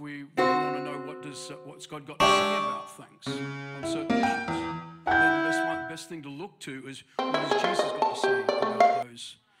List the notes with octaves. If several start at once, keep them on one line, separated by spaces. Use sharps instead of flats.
C4 F#4 C5
G#3 D4 G4 E5 C#6
C#3
E4
A#3
G5
E2
E4 F#5 G6
C4
E4
G#4
F4
D#5
A5
G4
D5
A3
F5